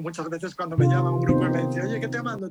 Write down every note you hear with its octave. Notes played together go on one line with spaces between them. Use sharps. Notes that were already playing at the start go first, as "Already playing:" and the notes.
C3 D#3 F4
D#3 B3 C4 D#4 C5